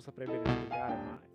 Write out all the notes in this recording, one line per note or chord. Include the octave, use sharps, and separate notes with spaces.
E4 A4 D#5
C2 B2
F5 G#5 D#7
D#1 D4 G5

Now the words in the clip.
saprei bene spiegare ma